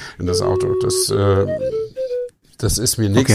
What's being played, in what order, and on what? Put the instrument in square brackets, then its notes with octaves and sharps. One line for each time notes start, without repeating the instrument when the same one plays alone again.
[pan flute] A4
F#4
G4
G4
B4
D#5
C5
A4
C5
B4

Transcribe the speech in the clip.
in das Auto. Das äh, das ist mir nichts.